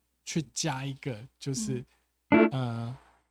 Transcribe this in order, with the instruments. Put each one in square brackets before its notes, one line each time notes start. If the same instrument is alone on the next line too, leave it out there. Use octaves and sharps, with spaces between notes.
[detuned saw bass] A3 [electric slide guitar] D4 E4 F4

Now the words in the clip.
去加一个，就是呃